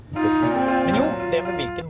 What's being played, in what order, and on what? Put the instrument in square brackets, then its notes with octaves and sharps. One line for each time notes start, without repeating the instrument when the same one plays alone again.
[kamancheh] D#4 [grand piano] F4
[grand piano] A#2
[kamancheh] C4
[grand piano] F4
F#3
F4
F4